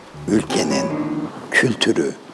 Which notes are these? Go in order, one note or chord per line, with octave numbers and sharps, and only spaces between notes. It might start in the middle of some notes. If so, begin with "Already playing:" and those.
D2
B3 C4 G4 G5 G#5
F3 G#3 B3 B4 C#5 D5
D3 D#3 F3 A#3 D4 D#4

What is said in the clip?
ülkenin kültürü,